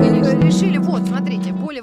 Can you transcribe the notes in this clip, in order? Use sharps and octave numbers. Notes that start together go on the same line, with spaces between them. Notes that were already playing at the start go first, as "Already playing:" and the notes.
Already playing: D#3 E3 G#3 B3 E4 A4
E3
F#3